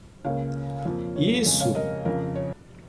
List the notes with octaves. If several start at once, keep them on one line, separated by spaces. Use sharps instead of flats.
C#2 C#3 A#3 C#5 F5
F2 F3 A#3
C#5
F2 C#3 G#3
C#5 F5
A#4 D#5
F2 C#3 F3 A#4
C#5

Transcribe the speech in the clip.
Isso